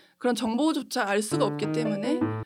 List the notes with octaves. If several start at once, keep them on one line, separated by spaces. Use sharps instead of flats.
D3
D#3
D5
B3
A2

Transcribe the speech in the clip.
그런 정보조차 알 수가 없기 때문에